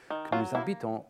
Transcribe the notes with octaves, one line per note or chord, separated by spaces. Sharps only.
D#3
F#3 F4
A#3 E4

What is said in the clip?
que nous habitons